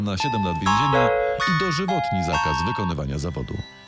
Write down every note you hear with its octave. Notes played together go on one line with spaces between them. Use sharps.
A5
G#5 A#5 C6 C#6 E6 G#6
A4 B4 C#5 F5
C#6 D#6 F#6 A6 A#6 C#7
F5 G#5
A5 A#5 C#6 G6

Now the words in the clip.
na 7 lat więzienia i dożywotni zakaz wykonywania zawodu.